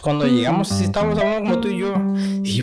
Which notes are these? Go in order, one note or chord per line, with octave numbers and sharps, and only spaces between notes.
B3
E3
G2
E2
E5
A#3
G3